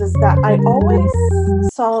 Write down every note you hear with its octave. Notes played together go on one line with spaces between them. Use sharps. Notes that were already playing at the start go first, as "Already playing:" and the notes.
Already playing: F2
C#3 C#5
C5
G3
A#4
F2 G#4
A#4
C5
F2 A#4
G4
G3